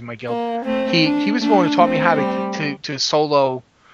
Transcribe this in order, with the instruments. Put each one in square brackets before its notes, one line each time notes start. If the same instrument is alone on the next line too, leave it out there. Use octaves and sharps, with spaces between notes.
[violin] A#3
[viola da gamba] A3 [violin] C4
[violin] D4
[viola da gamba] A3 [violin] D4
[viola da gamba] A3 [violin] C4
[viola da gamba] G3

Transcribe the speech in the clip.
in my guild. He he was the one who taught me how to to, to solo